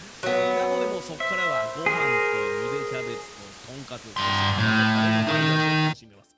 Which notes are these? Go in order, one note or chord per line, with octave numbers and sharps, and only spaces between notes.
F#3 B3
C5 E5
G#4 A#4
G2 C6
A2
D#4 A#4